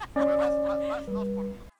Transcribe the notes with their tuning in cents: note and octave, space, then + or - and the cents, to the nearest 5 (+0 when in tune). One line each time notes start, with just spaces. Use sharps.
C#4 +0 D5 +20
G3 +20 B4 -30